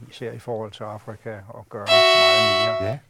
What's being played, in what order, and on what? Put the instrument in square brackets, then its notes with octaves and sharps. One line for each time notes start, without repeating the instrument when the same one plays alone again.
[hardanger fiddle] F#4 E5